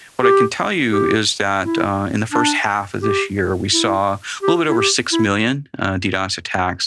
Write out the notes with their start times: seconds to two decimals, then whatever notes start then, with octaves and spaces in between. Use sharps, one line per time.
0.23 G4
0.92 G4
1.63 E4
2.32 D4
3.02 G4
3.72 E4
4.42 G4
4.69 E4
4.78 G4
5.12 E4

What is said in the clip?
what I can tell you is that uh, in the first half of this year, we saw a little bit over 6 million uh, DDoS attacks.